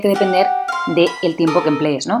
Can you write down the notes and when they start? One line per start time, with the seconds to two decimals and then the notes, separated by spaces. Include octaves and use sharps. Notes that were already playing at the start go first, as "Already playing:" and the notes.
0.14 F#4 G4 F#5
0.68 F5 C6
1.07 B5
1.47 A4 A#4 D#6